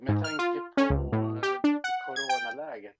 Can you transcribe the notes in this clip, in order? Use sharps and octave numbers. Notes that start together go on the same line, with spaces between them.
G#2
F6
F4
C#4
C#2
A2
G4
D4
F#5
G#6
G5